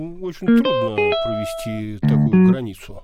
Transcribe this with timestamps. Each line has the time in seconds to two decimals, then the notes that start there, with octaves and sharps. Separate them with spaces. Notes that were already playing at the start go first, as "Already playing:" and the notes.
0.48 A#3
0.65 C5
0.98 G#4
1.12 E5
2.03 D2
2.33 F#3